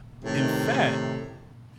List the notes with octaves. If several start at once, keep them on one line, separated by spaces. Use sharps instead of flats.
A2 C3 D#3